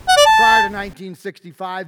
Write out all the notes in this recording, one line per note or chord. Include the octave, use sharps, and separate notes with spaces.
F#5
D5
A5